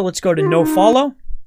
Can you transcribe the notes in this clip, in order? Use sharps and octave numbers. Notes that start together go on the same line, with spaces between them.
G4
F4
D#4